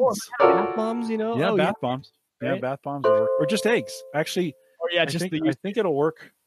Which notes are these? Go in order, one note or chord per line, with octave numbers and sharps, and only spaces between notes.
F4 F#4 A4 A#4 C#5 D5
A4 C5 E5 C6